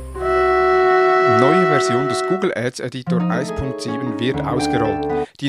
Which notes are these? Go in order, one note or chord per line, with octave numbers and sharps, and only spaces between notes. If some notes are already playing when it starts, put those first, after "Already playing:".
F#4 E5
F3
D#4
A3
G#4
C#5
C#4
D#4
D2
G5
A4
B3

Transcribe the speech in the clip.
Neue Version des Google Ads Editor 1.7 wird ausgerollt. Die